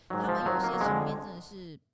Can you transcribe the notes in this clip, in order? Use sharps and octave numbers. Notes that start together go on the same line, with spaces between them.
G#2 D#3 F#3
F3
F2 D#3 F#3
A#3
F#3
F2 D3 G#3